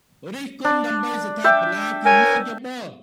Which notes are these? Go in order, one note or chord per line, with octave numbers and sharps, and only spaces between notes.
D4
E5 G5 D6
A#4 C#5 G#5